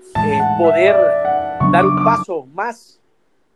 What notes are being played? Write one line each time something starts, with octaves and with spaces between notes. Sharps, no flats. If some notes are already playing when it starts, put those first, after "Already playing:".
A2 E3 G#3 A5
F#5
E5
D5
F#5
C#3 F#3 B3 D4 C#6
D6
D6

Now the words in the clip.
es poder dar un paso más